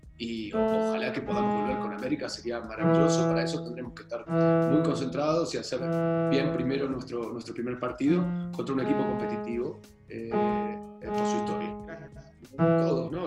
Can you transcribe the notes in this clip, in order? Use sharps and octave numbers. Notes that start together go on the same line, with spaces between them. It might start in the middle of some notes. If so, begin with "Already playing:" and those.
A3
G#3
E3
E3
E3
F3
G#3
G#3
G#3
E3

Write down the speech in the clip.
y ojalá que podamos volver con América, sería maravilloso. Para eso tendremos que estar muy concentrados y hacer bien primero nuestro, nuestro primer partido contra un equipo competitivo eh, eh, por su historia. Todos, ¿no?